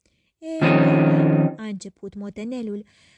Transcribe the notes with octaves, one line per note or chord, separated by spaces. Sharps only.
D#3 F3 C4 C#4 D#4